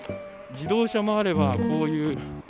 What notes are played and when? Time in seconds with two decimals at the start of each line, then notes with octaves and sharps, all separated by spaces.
0.09 D5
0.66 F#5
1.34 G2
1.58 A#3
2.08 D2